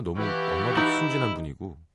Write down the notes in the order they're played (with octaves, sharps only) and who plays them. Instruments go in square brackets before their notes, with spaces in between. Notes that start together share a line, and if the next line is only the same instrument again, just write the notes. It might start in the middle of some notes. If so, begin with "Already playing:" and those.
[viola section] E3 G4 [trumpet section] F5 F#5 C#6
[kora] D#4 [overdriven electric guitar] E4